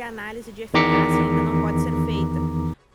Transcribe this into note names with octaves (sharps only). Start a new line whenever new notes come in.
E2 D#3 A#5 D6 B6 C#7